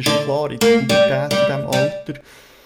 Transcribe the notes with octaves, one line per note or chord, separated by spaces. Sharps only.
D3
A#3
G3
G3
G3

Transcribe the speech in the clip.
ist ja klar, in der Pubertät in diesem Alter.